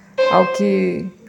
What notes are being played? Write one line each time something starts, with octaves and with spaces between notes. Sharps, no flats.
C5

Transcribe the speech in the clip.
ao que